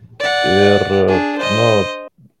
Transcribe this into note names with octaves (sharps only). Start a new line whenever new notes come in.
D5 F#5
D4 G#4
C5 D#5